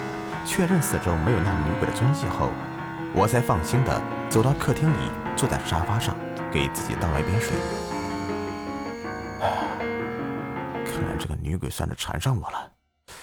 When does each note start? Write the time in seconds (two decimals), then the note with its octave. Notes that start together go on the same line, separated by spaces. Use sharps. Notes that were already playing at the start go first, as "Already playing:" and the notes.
Already playing: C2 G#3
0.13 C2
0.32 E2
0.51 G3
0.70 E1
0.89 G#1
1.08 G#1
1.27 G#2
1.46 G2
1.65 C4
1.84 G2
2.02 C#4
2.22 C2
2.41 C2
2.60 E2
2.78 E2
2.98 E3
3.17 A#3
3.35 A#3
3.54 F1
3.73 A#2
3.92 C#4
4.11 C#4
4.31 E3
4.50 E3
4.68 A#3
4.87 F1
5.07 F1
5.25 F2
5.43 C2
5.63 C2
5.82 A#2
6.01 E3
6.20 C4
6.39 E2
6.58 E2
6.77 E1
6.96 E1
7.15 A#3
7.34 A#3
7.53 F3
7.71 G#3
7.91 G2
8.10 G2
8.29 G#3
8.47 G#3
8.67 C#4
8.86 A#3
9.04 G#1
9.24 G#1
9.43 A#3
9.61 G#2
9.80 A#3
10.00 E1
10.19 C#3
10.38 C#3
10.56 F2
10.75 A#3
10.95 E3